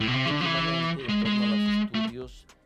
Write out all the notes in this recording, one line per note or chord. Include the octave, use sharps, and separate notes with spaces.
A2
B2
C3
E3
D3
F3
E3
G#3
G#3
A3